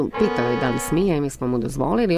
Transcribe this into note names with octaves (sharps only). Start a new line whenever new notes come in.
B3 C#4 A4 A#4 G#5 C6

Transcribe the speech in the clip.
pitao je da li smije i mi smo mu dozvolili.